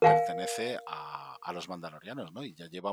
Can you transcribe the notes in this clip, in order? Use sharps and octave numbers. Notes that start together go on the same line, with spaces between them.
A#4 F5 G#5